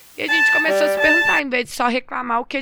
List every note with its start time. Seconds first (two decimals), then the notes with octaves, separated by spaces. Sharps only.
0.29 A5
0.68 G3
0.99 A5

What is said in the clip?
E a gente começou a se perguntar, em vez de só reclamar, o que a